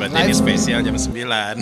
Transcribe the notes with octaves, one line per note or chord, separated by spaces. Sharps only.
F1 D#2 E3 F#3 G#3 C4
C2 C3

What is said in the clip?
Berarti ini Live- spesial jam 9.